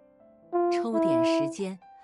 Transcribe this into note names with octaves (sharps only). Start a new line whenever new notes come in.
F4
E4